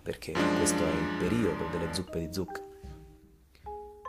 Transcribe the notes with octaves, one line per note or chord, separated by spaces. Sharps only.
F#2 F3 G#3 D4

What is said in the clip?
Perché questo è il periodo delle zuppe di zucca.